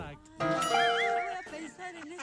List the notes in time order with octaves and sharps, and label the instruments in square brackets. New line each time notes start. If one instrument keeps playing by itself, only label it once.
[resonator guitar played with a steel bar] D#3 C4 E4 [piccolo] D#6
[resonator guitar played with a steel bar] F2 [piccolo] E6
[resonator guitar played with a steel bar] A#3 G5 [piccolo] F5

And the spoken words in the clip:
Exacto. ¿Qué voy a pensar en eso?